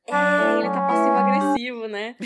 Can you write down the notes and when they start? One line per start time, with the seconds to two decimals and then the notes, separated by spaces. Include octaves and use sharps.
0.12 F#3 D4
0.37 A3 E4 A4 E5
0.62 F#3 C#4
0.89 A3 E4 B4 E5
1.14 G3
1.40 D4 G4